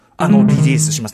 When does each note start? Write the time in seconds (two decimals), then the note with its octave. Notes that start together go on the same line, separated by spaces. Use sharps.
0.20 F3
0.30 G#3
0.39 C3
0.48 D3
0.58 D#3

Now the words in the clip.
あの、リリースします。